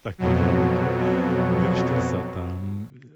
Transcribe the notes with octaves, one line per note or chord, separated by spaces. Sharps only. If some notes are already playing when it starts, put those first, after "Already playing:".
F2 B2 F#3